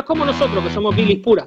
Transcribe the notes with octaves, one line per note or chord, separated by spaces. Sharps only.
E2
G#2
F#2